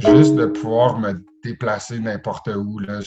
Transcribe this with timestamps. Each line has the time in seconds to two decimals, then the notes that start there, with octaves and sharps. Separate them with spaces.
0.05 D#4 G#4 E5